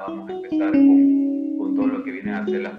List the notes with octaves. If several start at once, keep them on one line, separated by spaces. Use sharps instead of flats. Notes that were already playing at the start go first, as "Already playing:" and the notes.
E4
F#4
D#4
C#4
C4
G#3
F#4